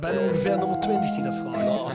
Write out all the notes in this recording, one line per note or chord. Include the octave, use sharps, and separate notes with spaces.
G3 A#4
B4
E3 F5
F#5
F5
G#3 F#5
F5
E3 F5
G#3 E5
D#5